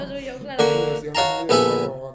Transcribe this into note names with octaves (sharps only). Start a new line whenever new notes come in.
D3 A#3 F#4 C#6
F#4 C#5 F5 A5 A#5
A#1 B3 A4 E5 G#5 B5